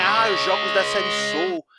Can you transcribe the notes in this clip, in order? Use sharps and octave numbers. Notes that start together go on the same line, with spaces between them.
G#3 C#5